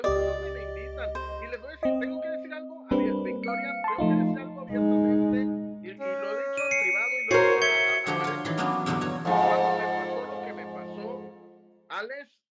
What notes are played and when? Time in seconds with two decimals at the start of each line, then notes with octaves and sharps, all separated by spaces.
0.04 C#2 G4 D5 D#5
1.15 C5
1.83 C4 D#5
2.91 G3 A#3 C4 D4 B4
3.44 F5 C#7
3.84 A5 C6
3.98 F3 A3 D#4 F4
4.71 G#3 D#4
5.99 C#4
6.57 D#7
6.71 C7 C#7
7.31 F#4 A#4 C5 C#5 C7
7.62 E5 G#6 C#7 G7
8.07 D3 F3 F#4 G4 G5 A#5
8.24 F4 C#5
8.45 D#3 E3
8.58 F#3 A#3 B3 C#4 D4 F#4
8.86 E2 G2 B2 D3 F#3
9.01 F#4 C#5
9.25 F2 G#2